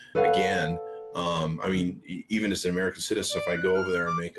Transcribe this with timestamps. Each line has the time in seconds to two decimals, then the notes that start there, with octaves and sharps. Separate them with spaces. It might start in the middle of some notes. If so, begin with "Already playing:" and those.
0.15 A4 B4 C#5 D5 F5 F#5
3.30 D5
3.55 F#6
3.74 F6
4.06 D6